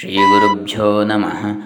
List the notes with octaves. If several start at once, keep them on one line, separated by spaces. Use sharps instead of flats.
B5